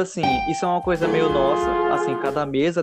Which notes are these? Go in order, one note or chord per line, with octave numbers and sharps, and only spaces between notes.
G5
E3 F#3 A3 F4 G#4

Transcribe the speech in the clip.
assim, isso é uma coisa meio nossa. Assim, cada mesa